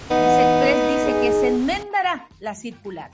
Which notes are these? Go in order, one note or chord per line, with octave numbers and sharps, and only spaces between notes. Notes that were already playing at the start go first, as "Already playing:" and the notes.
E3 B3 D#4 F#5
G#4